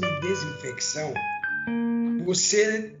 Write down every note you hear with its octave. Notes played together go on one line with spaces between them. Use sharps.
D5
B4
G#5
G6
A#3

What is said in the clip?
de desinfecção, você,